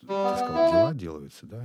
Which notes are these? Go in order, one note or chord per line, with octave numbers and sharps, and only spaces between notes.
G3
B3
B3
E4
E4